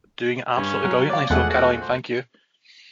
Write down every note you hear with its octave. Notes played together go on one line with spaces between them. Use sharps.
G2 C#4
F#3
C#5 D5 F5
E2 F3 G#3 A3 F#5
F#4
C5